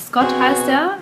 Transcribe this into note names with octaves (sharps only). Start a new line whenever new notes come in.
B2 C4 F#4 G#4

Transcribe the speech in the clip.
Scott heißt der.